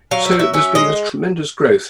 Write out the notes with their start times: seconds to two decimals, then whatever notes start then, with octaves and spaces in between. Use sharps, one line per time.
0.11 F#3 F5
0.25 E5
0.33 F#3
0.39 E5
0.54 C#4 E5
0.75 G#3 D#5